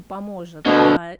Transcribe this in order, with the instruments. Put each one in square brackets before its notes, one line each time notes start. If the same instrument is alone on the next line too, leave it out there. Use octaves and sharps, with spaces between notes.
[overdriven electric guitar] D2 D3 [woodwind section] B2